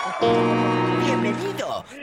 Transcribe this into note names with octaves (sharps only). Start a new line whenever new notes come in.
B2 F#3 A#3 D#4 F4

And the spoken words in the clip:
Bienvenido.